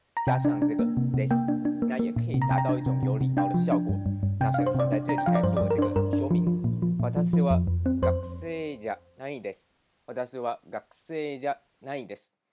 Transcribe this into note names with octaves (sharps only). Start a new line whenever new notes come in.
A#5
C3 G5
D4
D4
A#3
C3
C3
A#3 G5
D4
D4
A#3
A#3
A#2
C3
A#5
C3 G5
A#5
D4
C3
C3
C3
D4 G5
F3
D4
G2
G2
G2
C3 G5
F5
D4
C5
C3 D5
D4
D4 A#5
G5
F3 F5
D5
G2 C5
D5
G2
A#4
D4 C5
G2 A#4
D4
F3
F3
A#2
F3
A#2
F3
F3
F2
F2
C4
F2 C5